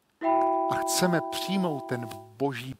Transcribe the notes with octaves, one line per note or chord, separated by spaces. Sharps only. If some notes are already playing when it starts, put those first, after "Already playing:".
E4 F#4 E5 G5 B5